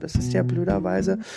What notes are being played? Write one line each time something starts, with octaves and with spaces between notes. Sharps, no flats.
B2
D#4
A3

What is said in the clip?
Das ist ja blöderweise